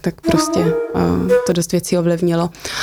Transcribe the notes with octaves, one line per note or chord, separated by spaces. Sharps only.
E4
D#4
E4
G#4
A#4
B4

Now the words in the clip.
tak prostě eh, to dost věcí ovlivnilo.